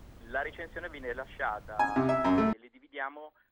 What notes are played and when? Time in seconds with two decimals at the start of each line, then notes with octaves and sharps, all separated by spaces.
1.79 G#5
1.96 C3
2.09 E5
2.25 F#2
2.38 A3